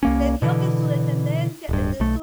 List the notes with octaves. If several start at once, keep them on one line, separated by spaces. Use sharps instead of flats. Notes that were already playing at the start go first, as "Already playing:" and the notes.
C2 A#3 C#4
B2 D3 E3
D1 G2
B1 A3